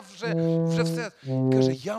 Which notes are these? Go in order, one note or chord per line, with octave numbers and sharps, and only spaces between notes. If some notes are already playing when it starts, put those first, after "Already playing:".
E3
C3